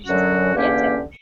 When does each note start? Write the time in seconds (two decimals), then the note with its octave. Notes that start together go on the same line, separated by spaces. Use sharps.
0.06 F#2 D3 F#3 C#4 F#4
0.54 E2 D3 A#3 C#4 G4